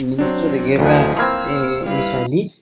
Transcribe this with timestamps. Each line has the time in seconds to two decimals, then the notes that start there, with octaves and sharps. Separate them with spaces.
0.18 F#3 C4 D4
0.79 D2 E3 F3 G#3
1.19 A#3 C4 B5 E6 F6 G#6
1.86 G3 E4 B4 F5